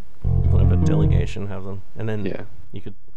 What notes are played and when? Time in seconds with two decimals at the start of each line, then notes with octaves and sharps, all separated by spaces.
0.24 F1
0.44 F1
0.63 F2
0.82 D#3
1.02 F1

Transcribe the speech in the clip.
whatever delegation have them, and then yeah, you could